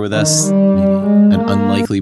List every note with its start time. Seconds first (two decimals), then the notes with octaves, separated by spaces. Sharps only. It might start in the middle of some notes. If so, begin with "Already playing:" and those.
0.13 D#3
0.43 G3
1.04 G#3
1.35 A#3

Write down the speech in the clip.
with us maybe an unlikely